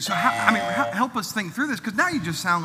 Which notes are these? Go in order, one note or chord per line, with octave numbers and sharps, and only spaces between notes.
D5 F5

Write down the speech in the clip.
So, how, I mean, how, help us think through this because now you just sound